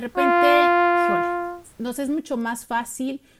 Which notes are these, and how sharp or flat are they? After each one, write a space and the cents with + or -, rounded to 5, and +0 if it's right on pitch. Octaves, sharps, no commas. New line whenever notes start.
F4 -5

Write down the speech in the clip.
repente, híjole, nos es mucho más fácil